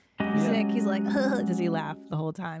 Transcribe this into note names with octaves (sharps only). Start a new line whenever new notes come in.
F#3 G#3 C#4 G4 D#5